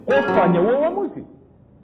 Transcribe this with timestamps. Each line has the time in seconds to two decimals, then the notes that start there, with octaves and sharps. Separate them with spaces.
0.10 G#4
0.16 A#3
0.22 C#4
0.28 F#3
0.34 G3